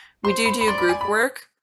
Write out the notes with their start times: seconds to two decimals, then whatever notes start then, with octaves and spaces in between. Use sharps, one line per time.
0.24 C5 C6
0.46 B5
0.61 B5
0.67 D5 C6
0.78 B5
0.89 G#5
1.01 B5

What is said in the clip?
We do do group work.